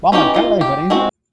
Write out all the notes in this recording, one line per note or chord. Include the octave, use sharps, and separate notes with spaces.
E3 C#4 D#4 G4 G5
F4 D#5
G4
G#3 C4 F#4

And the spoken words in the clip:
Va a marcar la diferencia